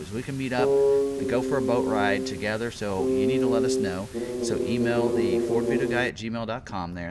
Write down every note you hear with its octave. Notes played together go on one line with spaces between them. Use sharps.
C#3
C3
C3
A#2
B2
A#2
C3
B2
A#2
B2
A#2
B2
A#2
B2
A#2
B2
A#2
B2
A#2
B2
A#2